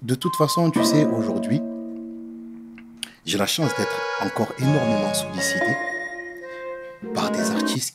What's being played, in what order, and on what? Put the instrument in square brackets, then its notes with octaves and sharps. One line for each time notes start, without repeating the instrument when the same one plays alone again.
[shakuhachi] C6
[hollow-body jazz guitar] A#3 E4 C5 C#5 D#5 E5
[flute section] A#4 F6 [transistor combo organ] B4 C#5 G#5
[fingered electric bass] G1 F3 [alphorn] G#3 [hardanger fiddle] C#5 G#5
[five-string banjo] C#4 [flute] A#6
[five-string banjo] F4
[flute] C5
[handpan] A3 F#4 A#4
[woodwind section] G#3 [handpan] B3 C#4
[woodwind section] F#3 A3
[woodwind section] C#4 D#4 [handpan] C5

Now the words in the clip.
de toute façon, tu sais, aujourd'hui, j'ai la chance d'être encore énormément sollicité par des artistes